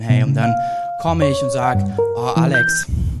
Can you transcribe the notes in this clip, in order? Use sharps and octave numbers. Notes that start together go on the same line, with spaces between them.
B2
C#3
F5
F2
C#5
F#5
G2
A#4
E3
G6